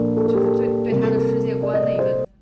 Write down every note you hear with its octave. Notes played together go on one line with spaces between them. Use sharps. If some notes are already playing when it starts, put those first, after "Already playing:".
Already playing: A#2 F3 D4 A4 A#4
A4
A#4
G4
A4
C3 G3 A#3 A#4
A4
A#4
D5
D#5
D5
C5